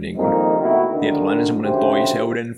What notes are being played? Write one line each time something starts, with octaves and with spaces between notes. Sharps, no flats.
C2 F2 D#3 G3 A#3 D#4
B2 D#3 A3 E4 F#4
D2 D3 D#3
A1 D2 C#3 E3 G4 C5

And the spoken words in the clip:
niin kuin, tietynlainen semmoinen toiseuden